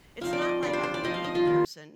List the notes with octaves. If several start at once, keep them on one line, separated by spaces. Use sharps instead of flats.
F3 C4 D#4 F5
D5
D#5
G3 D4 F4 D5
C5
C5
D5
F3 C4 D#4 D#5
F5
D#5
F4
D#3 G3 A#3